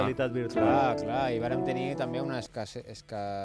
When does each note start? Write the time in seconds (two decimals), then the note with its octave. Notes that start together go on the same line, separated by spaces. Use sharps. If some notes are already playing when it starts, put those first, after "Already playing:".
Already playing: E4
0.25 B2
0.56 E4
0.67 D3 D4
1.08 E3
1.50 F#3 E4
1.92 E3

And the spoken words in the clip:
realitat virtual. Clar, clar, i vàrem tenir també una escasse, esca...